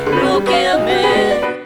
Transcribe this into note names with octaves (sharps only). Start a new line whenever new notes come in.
D3
F2
G3
F5
D#4
F#4
G#4
G#3
D5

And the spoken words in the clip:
lo que amé